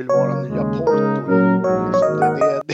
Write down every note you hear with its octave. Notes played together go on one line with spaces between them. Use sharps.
C#3 F#3 A#3 C#5
D#2 C#3 G#3
C#3 G#3 D#4 A#4
A#2 F#3 C#4 A#4
A#1 G#2 F#3 C#5
C#5
G#2 D#3 A#3 F#4 A#4 D#5
F#5
D#5